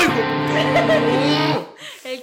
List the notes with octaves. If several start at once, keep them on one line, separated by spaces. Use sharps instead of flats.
D3 C4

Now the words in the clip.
hijo de puto. Él